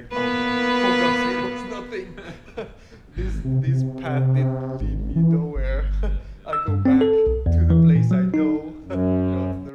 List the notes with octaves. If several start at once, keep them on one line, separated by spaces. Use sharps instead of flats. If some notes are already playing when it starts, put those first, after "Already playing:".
A#3 B3 B4
G#1
C3
C3
G#1
E3
G1
E6
G2
C4
A4
B1
E2
E3
A#2
F#3
D#4
F#2